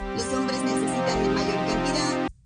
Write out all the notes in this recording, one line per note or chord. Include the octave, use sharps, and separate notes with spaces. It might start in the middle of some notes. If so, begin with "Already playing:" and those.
Already playing: G3 C4 G4
C3 F3 C4 D#4 G4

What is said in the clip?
Los hombres necesitan en mayor cantidad.